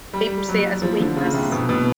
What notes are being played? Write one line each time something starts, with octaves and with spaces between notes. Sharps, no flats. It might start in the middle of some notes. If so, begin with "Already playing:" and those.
G3
F#3
F3
D3
C#3
C3
B2
B2